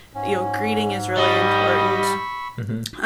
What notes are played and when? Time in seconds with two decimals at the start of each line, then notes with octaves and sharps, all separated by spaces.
0.15 G#2 C#4
1.17 G3 D#5 B5 C#6 E6